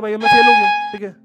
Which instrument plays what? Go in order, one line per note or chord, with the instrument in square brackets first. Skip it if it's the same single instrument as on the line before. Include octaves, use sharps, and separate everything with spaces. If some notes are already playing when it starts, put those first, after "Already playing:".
[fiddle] G#5